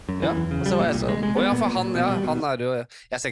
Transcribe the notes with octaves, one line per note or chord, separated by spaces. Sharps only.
F#2
E3
E2
C#3
G3
A#2
C2
G#3
G#3
B3
A#2
A#2
A#2
B2
G3
B2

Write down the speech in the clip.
Ja. Og så var jeg sånn Å ja, for han, ja, han er jo Jeg ser